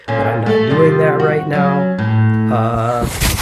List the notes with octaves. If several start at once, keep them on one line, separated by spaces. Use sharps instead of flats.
A#2 D3 C#4
A3 A4
C3 F3 G3
F#4
F#3 C#4
A2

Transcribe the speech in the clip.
but I'm not doing that right now. Uh,